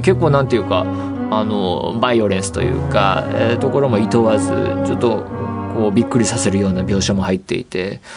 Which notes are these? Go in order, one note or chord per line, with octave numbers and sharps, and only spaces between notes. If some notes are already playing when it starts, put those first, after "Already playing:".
Already playing: E2 B2
B3
G2 C#4
G2 B3
G2
B3
E2
C#3
C#4
G#2
B3
G2 A#3
C#4
G2
B3
G2 A#3
G2 C#4
C#4
E2 B2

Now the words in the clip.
結構なんていうか、あの、バイオレンスというか、えー、ところも厭わず、ちょっと、こう、びっくりさせるような描写も入っていて、